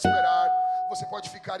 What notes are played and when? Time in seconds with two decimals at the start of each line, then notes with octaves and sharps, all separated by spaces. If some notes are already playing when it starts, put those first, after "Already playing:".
0.05 F#5